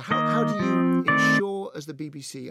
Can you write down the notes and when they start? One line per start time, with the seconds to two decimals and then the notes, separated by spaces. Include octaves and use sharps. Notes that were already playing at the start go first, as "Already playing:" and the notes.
0.11 D#3 A#3 D#5
0.59 F3 C4
1.08 D#3 A3 C4 D5